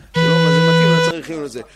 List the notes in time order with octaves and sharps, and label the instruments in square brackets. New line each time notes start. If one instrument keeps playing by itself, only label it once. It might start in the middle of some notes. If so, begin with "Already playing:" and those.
[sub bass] E3 [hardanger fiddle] B4